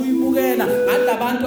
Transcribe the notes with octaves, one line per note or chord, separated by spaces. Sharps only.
E4
F#4
B4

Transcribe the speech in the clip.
uyibukela ngalabantu